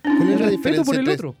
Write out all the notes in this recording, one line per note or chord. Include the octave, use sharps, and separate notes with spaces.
C#4 D4 E4